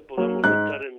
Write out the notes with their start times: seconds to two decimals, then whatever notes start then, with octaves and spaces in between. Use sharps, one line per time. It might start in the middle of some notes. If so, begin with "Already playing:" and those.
0.17 F#3 A#3
0.44 G#2 F#6